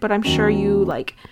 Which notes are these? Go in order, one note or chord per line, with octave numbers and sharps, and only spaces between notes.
D#2 D#3 F#3 C#4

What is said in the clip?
but I'm sure you like